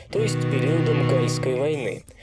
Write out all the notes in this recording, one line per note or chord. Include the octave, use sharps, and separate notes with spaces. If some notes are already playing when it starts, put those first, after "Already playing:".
B2 D#3